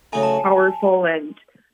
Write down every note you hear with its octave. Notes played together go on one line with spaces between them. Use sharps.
C#3 F#3 A3 D#4 G#5
A5